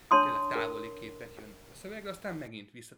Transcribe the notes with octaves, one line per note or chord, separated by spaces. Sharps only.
D4 C#5 A5 C6 D#6
A#4